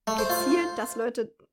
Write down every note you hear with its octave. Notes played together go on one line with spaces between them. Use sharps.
A3
C5
F4